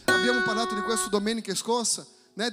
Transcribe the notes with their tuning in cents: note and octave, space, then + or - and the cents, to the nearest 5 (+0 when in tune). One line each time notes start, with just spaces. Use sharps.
F#4 +0